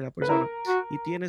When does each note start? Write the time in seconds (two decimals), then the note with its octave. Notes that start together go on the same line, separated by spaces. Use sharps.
0.22 B4
0.29 E4 A#4
0.67 F#4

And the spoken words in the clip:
la persona, y tiene